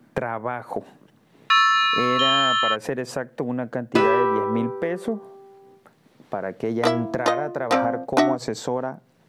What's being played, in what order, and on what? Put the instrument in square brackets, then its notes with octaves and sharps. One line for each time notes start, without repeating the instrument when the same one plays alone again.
[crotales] C#6 E6 A6
G7
[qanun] G4 B4 E5
[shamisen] A#3 E4 E5
F4 D#5
F3 C4 D5
D4 F#4 E5